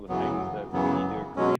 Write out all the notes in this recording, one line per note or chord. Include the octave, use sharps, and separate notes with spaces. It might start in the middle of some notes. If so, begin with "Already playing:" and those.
F#2 C#3 E3 F#3 B3
F#2 C#3 E3 F#3 B3
B2 F#3 G#3 C#4